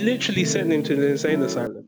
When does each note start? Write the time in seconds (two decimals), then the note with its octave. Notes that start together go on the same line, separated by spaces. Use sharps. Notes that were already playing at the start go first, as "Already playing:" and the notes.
Already playing: C#3 F#3 C4 E4
0.35 C3 D#3 A3
1.27 F#3 C#4 E4 A4